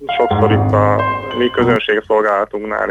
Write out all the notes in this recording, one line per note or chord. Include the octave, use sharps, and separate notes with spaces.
F5
G#2
G#1
C5
F#7
B1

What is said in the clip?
sokszor itt a mi közönségszolgálatunknál